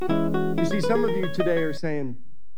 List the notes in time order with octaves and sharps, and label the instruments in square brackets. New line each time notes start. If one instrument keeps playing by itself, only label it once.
[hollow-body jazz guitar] F#4
E3 G#3 C#4 E4
F#4
E4
C#5
B4
G#4
A#4
C#5
D#5
C#5